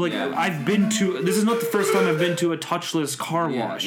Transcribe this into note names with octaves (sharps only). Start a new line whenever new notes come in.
C4
A#3
A#3
G3
A3
G4
G4
A4
A#4
A4
G4
A4
A#4
C5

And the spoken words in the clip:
Like Yeah. I've been to. This is not the first time I've been to a touchless car Yeah, wash.